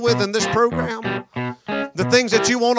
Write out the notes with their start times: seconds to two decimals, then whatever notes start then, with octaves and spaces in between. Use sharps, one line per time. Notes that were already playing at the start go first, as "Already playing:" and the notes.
0.08 B2
0.40 G3 C4 F4
0.72 E2
1.04 B2 G3
1.36 B2
1.69 G#3 C#4
2.01 B2
2.33 G3 C4 E4 G4